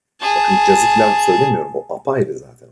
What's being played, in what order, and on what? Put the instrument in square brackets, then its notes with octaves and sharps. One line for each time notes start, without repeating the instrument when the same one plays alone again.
[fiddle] G#4 A5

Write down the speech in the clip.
Bakın cazı falan söylemiyorum o apayrı zaten.